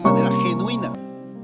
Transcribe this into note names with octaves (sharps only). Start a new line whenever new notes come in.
C3 G3 A#3 C#4 C#6